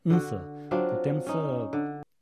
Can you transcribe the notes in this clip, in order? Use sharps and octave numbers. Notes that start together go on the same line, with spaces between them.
D3 F#4
F#3 C4 D4 F4
C#4 D#4
D3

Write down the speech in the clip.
Însă putem să